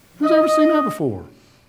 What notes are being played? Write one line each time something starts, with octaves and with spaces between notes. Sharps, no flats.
D#5